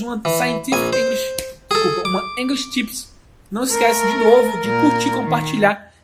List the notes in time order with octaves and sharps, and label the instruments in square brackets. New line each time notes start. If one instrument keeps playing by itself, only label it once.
[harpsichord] E3
A#1 G#5
C5
G#4 A4
D6
[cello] A3 A#4
A#2 A#4
D#3